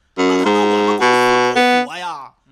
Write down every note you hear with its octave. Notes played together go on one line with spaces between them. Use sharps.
F#2
G#2
B2
B3